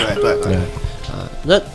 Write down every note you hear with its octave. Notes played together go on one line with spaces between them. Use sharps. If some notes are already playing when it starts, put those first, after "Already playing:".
G#4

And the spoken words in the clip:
对对对对，啊，那